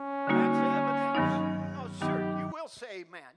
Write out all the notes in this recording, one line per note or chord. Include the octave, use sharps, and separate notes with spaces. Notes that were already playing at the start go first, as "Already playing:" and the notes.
Already playing: C#4
D3 G3 A#3 D#4 F#4
G2 D#3 F#3 B3 D#4
G2 D#3 F#3 B3 D#4 G4